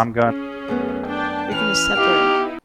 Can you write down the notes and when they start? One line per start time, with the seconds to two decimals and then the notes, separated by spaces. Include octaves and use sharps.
0.22 C#4 G#4
0.68 F#2 A3 B3
1.07 D4 G5 A5
1.52 E3 C#4 B4 F6
1.95 B3 D#4 E4 G4 D#5 F5 G5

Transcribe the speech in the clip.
I'm going to You're going to separate.